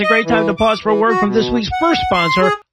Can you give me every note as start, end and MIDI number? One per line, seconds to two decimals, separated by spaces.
0.03 0.20 75
0.25 0.51 52
0.58 0.77 86
0.84 1.00 52
1.08 1.23 66
1.25 1.57 47
1.72 2.10 78
2.13 2.40 84
2.42 2.53 68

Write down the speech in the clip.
a great time to pause for a word from this week's first sponsor,